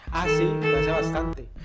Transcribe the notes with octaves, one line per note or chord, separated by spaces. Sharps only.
D#3 A4
A4
E3